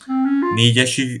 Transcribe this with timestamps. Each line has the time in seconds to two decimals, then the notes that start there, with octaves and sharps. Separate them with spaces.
0.09 C4
0.25 C#4
0.42 F4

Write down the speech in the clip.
négyes